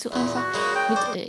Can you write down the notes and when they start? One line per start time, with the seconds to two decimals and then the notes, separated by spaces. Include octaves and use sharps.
0.12 E2 A#2
0.36 F#4
0.54 C#3 G#3 A#3
0.75 G5
0.96 C5 D5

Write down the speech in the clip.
zu einfach mit äh,